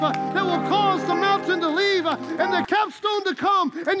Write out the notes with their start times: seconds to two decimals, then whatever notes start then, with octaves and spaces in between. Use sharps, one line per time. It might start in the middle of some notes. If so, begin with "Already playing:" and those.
Already playing: D#3 G3 C4 D#5 G5
0.35 D5 F5
0.49 C5 D5 D#5
0.86 G#4 C5
1.03 G4
1.12 F4 G#4
1.90 A#2 G#3 C4
2.40 G4 A#4